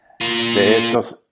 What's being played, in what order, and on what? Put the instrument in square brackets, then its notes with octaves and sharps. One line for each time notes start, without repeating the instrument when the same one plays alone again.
[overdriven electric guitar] A#3 F4